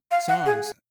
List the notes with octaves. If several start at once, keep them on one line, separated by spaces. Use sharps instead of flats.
F5
F#5
G#4